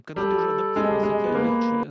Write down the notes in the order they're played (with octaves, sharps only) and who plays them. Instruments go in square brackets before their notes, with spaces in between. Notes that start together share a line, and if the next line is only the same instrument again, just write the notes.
[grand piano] G3 [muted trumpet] A4
[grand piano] G#3
G3
G#3
B3
[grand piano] A#3 [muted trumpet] B4